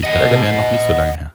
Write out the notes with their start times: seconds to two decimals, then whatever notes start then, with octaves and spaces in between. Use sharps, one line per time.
0.03 D#5 F#5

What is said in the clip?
Ich dachte, Ja, genau. wären noch nicht so lange her.